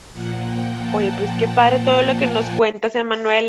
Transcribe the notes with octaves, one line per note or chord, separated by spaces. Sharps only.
A#2 F3 A#3 F#5
G5
A5
G#5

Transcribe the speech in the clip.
Oye, pues qué padre todo lo que nos cuentas, Emanuel.